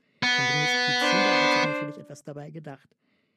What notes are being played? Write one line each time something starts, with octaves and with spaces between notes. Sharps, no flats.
B3
D4 C5